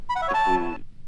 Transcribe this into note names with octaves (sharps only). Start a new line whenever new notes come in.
B5
F#5
E5
C#5
A5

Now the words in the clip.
就是